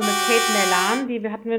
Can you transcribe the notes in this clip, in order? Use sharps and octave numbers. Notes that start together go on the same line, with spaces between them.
F#4 G4 D6